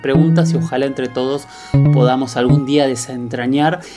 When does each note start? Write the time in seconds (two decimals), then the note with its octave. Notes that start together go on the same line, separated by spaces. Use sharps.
0.15 E3
1.74 C#3
1.85 D3
2.49 D3